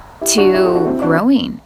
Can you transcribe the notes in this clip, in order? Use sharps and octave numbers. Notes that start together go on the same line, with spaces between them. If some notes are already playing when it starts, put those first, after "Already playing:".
E4 G4
D4 F#4
E4 G4
F#4 A4
D4 F#4
C4 E4
D4 F#4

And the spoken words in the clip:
to growing.